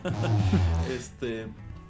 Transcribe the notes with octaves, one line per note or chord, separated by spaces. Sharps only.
G#2
A#2
G#2
F#2
F#2
E2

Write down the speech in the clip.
este,